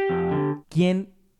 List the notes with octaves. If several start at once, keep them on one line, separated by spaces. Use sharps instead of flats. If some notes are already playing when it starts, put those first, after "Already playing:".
Already playing: G4
F2
D3